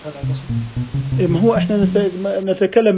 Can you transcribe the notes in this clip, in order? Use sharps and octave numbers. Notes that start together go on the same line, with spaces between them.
C3
A#2
B2
C#3
C3
C#3
F3
F#3